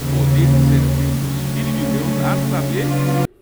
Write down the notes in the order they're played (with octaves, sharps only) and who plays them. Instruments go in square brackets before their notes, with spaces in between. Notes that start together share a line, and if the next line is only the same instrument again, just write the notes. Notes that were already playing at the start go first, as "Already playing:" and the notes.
Already playing: [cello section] D#2 C#3 E3
D2 C#3 F#3 A3 C#4
C#3 F#3 B3 D4 F4